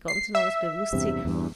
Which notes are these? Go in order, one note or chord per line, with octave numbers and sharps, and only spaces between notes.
C7
E5
E2 G2 C3
E2 G2